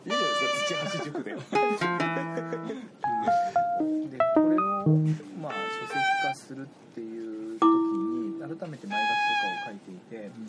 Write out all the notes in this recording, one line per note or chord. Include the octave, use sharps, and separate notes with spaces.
D5
G#4
F3
E3
G#5
F5
F5
D#4
E5
D#4
D#6
D#3
A4
G5
E4 D6
G#5